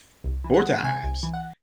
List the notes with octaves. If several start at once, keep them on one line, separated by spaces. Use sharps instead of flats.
C2
E3
F#5
G#3
C3 G#5
C2
E3
F#5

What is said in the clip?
four times.